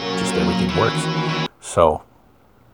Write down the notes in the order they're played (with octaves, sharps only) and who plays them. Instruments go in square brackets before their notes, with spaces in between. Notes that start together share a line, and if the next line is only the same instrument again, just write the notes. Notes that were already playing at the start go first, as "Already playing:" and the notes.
Already playing: [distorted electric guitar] A#2 [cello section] F#3 A#3 C#4 F#4 A#4
[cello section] D#3 A#3 C#4 F#4 [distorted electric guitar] E3
[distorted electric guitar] E3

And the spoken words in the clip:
just everything works. So